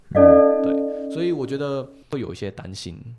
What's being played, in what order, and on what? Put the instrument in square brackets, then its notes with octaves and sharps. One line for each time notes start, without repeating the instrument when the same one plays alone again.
[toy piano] C#4 D#4 A4 D5 D#5 F5